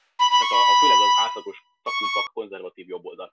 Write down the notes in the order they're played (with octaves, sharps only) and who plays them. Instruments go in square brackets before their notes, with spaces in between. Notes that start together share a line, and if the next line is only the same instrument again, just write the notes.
[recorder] B5
B5
C#6
B5
C#6
C#6